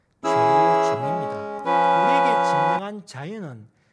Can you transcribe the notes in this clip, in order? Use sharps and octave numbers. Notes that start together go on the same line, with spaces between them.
E3 C#4 E4 G#4 E6
G#3 C#4
F3 C#4 B4